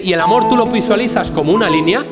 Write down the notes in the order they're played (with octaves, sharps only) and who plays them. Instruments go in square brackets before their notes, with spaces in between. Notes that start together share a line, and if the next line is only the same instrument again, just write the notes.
[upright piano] E3 [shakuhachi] A5
[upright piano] A3
B3
A3
E3
D3
[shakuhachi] C6
C6
B5